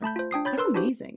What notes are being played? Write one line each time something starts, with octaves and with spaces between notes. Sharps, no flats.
A3 A5 B5 G6
F4 C5
D4 G5 D#6 C7
C#5 B5 G6 A6
A#4 B4 C6 E6
D4 E4 F#4 G4 C5